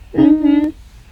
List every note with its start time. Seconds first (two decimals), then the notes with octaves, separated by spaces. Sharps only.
0.18 D#4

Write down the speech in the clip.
Mm Mhm.